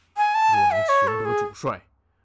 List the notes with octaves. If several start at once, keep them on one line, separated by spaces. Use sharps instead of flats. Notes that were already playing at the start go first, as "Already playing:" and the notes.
G#5
A5
G#5
E5
C#5
A4
G#4